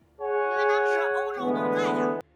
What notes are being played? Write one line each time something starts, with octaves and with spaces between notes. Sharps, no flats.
G#4 C#5 F#5 G#5
A2 D3 E3 G#3 B3